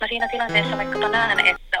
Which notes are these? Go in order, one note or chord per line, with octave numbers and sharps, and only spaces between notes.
G5
E3
C4
G#4
D2
F6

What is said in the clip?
mä siinä tilanteessa vaikkapa näen, että